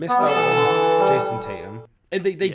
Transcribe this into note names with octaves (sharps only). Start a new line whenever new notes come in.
B3
G3
A4
E3
E3
D3
E3
G3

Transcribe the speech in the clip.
Missed out on Jayson Tatum, and they, they yeah.